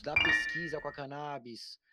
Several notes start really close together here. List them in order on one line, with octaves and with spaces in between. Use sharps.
D7 F7 A6 A#6